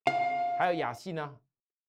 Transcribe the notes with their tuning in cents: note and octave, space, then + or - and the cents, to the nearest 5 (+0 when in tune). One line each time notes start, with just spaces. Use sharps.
F5 +15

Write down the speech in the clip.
还有雅信呢，